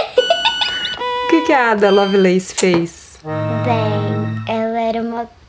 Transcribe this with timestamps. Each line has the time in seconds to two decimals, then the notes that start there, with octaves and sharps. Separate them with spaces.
0.17 F#6
0.99 B4
1.85 G6
3.25 A2 D#3 E6 A#6